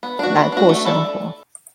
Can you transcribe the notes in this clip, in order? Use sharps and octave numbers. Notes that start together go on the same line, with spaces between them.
B3
D4 F#4
B3
D4 F#4
A3
E4 A4 D5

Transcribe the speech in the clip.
来过生活，